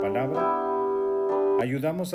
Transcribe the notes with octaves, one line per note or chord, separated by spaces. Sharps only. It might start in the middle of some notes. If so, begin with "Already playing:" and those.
Already playing: G3 D4 G4
B3 E4 G4
D4 G4 B4